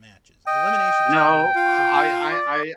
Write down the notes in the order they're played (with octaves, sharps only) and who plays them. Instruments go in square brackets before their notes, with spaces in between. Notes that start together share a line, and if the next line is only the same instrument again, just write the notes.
[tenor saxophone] D#5 [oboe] G5
[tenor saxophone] F4
[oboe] D5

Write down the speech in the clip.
matches. Elimination No, Chamber. should I. I, I,